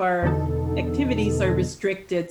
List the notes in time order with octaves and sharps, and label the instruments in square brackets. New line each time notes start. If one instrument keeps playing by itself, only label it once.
[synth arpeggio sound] E2 B2 D3 D#4 A4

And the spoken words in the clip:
our activities are restricted.